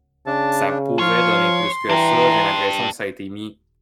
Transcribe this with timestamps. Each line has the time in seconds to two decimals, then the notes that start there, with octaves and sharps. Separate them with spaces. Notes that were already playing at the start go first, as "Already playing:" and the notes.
0.27 C#3 D4 A5
0.99 F3 F4 C#5 C6
1.89 E3 D4 G4 A#5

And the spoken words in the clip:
ça pourrait donner plus que ça. J'ai l'impression que ça a été mis